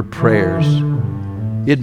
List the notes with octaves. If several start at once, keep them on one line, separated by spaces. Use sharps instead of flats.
E3
D3
G2
A2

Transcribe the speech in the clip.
prayers. It